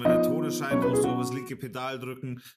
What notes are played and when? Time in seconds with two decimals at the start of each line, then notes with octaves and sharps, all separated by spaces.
0.05 F3 B3 D#4 D#5
0.70 B2 F#3 C#4 C#5
0.82 B4
0.93 G#4
1.04 F#4